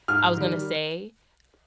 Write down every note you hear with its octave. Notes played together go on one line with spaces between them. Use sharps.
G#2 F6
D#3 G3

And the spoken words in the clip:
I was gonna say,